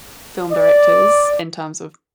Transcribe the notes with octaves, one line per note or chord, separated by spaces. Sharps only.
D5